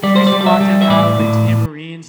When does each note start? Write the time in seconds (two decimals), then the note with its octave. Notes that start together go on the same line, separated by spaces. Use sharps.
0.03 G3 D5
0.16 C5
0.27 D5
0.32 G3
0.41 D5
0.46 E5
0.61 G3
0.82 E5
0.89 A2 D5
1.20 A2
1.48 A2